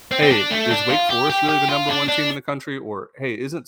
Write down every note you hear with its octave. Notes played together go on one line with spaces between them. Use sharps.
C4
C4
D4
A3
D4
F4
G4
G4
G4
F4
D4
D4